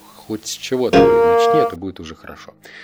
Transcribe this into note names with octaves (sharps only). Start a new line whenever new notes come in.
F#2 C#3 F3 A#3